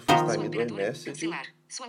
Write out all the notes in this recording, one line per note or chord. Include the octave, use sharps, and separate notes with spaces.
D#3 F3 B3 A#4 C5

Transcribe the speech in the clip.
FaceTime e do iMessage. Sua